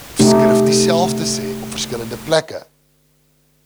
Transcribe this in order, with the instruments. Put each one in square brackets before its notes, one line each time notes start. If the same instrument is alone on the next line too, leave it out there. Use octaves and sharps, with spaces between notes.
[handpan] C3 A3 D#4 G4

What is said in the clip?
of skrif dieselfde sê op verskillende plekke.